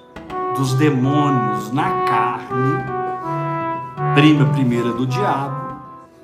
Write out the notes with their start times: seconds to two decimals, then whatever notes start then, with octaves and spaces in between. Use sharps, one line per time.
0.16 E4
0.30 D4 F#4
0.67 E4 G4
1.03 D4 F#4
1.77 D4 F#4
1.87 C4
1.98 D4
2.14 C4
2.50 C4 G4
2.80 C4
2.87 B3 F#4
3.24 D3 E4
3.60 C3
3.97 D3 F#4
4.22 D3
4.34 E3 D4
4.46 F#3
4.71 C4 E4
4.96 E4
5.08 B3
5.20 D4
5.44 C4 D4
5.69 D4